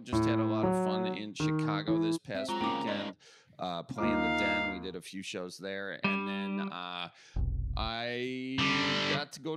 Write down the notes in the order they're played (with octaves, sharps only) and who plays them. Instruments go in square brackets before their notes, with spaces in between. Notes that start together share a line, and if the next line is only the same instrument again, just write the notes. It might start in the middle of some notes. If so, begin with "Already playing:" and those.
[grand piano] A2
F#3
D#3
E3
[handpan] C4 [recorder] E5
[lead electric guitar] F#3 [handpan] G#3 [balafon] F4 [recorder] A#5
[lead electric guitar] F#2 C#3 [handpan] A#3 C#4 [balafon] G5 D6
[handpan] C#4
[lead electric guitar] G2 A#3 [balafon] D5 D#5
[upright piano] D#2 F4 D6 [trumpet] D#4 [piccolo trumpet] F5
[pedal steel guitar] G3
[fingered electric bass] F1 B1
[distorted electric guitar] D3 G3